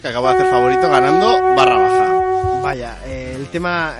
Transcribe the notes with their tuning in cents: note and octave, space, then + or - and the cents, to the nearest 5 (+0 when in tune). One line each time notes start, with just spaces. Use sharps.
F#4 +15